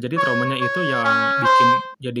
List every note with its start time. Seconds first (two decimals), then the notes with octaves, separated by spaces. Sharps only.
0.17 C#5
0.61 C#5
1.04 C#4
1.44 C5